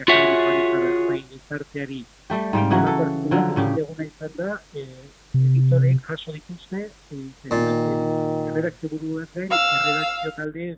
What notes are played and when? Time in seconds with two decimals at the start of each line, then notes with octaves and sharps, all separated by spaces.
0.08 F4 F#4 G#4 C#5 E5 F#5
2.30 G3 A3 G4
2.53 G#2 G3 F5 G5
2.71 C#3 E3 F#3 F#4
2.87 E3 A4
3.31 D3 F3 F#3
3.56 A2 C#3 G4
5.34 C3
7.51 A#2 D#3
9.51 F5 E6